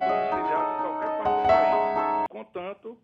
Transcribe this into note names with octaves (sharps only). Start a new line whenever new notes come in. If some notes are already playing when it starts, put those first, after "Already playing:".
Already playing: C#4 E5 F#5
G#4 D#5
D#4
A4 D#5
D#4
A4 D#5
G#3 F#5
F#5
D#4 A4 C#5 E5
G#3
D#4 A4 C#5